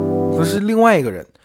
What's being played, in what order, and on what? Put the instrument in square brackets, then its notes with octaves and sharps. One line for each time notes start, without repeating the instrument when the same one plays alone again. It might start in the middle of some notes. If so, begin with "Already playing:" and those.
Already playing: [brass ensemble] G2 E3 G3 B3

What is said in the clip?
可是另外一个人。